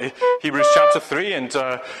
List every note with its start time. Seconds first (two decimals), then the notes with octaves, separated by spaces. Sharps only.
0.22 B4
0.60 D5